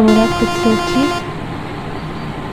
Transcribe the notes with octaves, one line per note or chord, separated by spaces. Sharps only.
F4